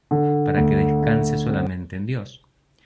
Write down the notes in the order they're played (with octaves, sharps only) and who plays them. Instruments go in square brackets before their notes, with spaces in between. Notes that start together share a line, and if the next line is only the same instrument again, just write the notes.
[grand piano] D3
D2
A3
C4